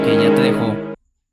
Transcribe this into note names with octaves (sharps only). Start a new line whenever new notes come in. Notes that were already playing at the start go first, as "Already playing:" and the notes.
Already playing: D#3 G#3 C#4 E4